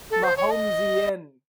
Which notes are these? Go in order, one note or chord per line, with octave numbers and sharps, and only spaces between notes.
A4
C5
C#5
D#5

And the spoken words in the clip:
Mahomesian.